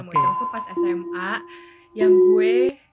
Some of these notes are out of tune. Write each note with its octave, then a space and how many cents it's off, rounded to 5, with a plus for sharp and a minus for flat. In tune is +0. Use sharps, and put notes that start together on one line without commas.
C6 -40
F4 -15
F#4 -15